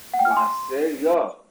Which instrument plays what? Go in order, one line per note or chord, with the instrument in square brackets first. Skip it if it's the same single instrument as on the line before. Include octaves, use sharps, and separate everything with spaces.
[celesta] F#5
G5
F6
G#5
C6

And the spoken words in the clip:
مؤثر یا